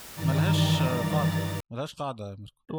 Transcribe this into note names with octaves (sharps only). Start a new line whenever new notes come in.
G2 D#3 E3 D5 A#5 A6